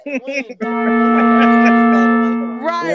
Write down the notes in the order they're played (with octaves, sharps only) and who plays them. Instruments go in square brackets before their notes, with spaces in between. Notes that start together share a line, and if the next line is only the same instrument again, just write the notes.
[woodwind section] A#3 A4